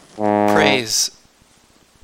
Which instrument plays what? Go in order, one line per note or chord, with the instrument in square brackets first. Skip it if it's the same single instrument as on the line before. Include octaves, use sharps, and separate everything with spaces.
[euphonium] G#2